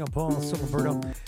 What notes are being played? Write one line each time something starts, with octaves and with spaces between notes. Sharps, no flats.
D3
C3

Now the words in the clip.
I'm Paul Ciliberto.